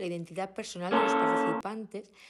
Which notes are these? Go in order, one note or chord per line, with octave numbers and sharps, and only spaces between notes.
A#3 C#4 F4 A4 A#4